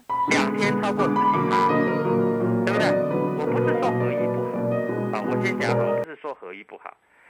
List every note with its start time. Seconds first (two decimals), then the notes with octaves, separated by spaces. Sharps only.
0.10 B5
0.28 D3 G#3 B3
0.63 D3 G#3 B3
0.99 D3 G#3 B3 D6
1.16 B5
1.34 D3 F#3 A#3 D6
1.52 B5
1.69 D3 F#3 A#3 D#5
1.88 A#4
2.05 A#2 F#3 A#3
2.40 A#2 F#3 A#3
2.70 D#5
2.75 D3 F#3 B3 D5
3.11 D3 F#3 B3 B4
3.47 B2 F#3 A#3 A#4
3.56 B4
3.64 D#5
3.74 F5
3.82 B2 F#3 A#3 D#5
4.00 D5
4.17 B2 F#3 A#3 B4
4.35 B4
4.53 B2 F#3 A#3 D5
4.71 D#5
4.88 B2 G#3 B3
5.24 B2 G#3 B3
5.59 B2 G#3 B3 D5
5.68 A#4
5.77 D5
5.86 D#5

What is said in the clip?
两天超过十几趴，嗯，对不对？我不是说合一不好，啊，我先讲好，我不是说合一不好，